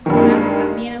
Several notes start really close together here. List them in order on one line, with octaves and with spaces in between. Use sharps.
D#3 G2 A#3 G#3